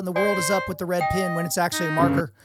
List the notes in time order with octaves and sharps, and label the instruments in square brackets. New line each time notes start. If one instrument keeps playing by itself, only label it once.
[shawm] C5 [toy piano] D5 G#5
[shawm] D#5 [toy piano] G5
[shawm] D#4
[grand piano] G1 C#3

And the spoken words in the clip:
in the world is up with the red pen when it's actually a marker.